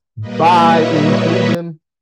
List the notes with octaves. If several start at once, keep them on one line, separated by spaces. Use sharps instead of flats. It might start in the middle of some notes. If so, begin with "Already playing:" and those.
A#2 G3 A#3 B4 D#5
C#5 E5
B4 D#5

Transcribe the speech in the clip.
by including